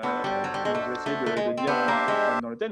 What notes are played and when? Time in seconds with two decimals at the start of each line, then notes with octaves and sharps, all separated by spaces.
0.03 B3 D4 F#4 A4 C5
0.24 G3
0.44 F#3
0.54 G3
0.65 G#3
0.75 A3
1.06 A3
1.26 A3
1.37 G#3
1.57 C4
1.67 B3 D4 G4 C5 E5
1.88 A#3
2.08 G#3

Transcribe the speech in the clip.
donc je vais essayer de, dire un problème dans l'hôtel.